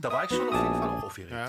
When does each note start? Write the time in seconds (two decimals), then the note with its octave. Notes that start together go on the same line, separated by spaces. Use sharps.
0.10 E5 D#6
0.30 B3 D#4 F#4 B4
0.52 A#1 E5 G#5 A5 D6 D#6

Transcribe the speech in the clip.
Da war ich schon auf jeden Fall auch aufgeregt, ja.